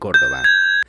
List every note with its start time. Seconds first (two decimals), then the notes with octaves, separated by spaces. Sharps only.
0.14 G6
0.44 G#6